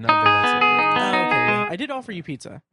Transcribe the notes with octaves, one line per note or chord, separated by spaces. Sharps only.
D#4
G#4
B3
G#4
D#4
B3
D#4
G#4
G#3